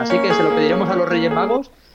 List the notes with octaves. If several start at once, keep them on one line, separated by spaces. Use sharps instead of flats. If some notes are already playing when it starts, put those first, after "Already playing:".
Already playing: A#3
C#4
G#4
A#3
C#4
C#4
A#3
G#4